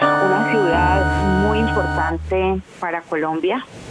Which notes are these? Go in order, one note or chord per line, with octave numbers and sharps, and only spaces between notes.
D3 C4 D#4 D5 F#5 F#6
D#2